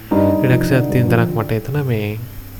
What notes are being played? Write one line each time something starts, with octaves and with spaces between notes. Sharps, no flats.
G2 D#4
G2
F3
D3
G2
F3
D3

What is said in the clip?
රිඩක්ෂ ඇත්තියෙන් තනක් මට එතන මේ